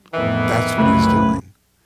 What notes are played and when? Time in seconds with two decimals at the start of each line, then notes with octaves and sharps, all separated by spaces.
0.14 F2 A2 D#3 E3 B3
0.78 C2 F#2 A2 C#3 B4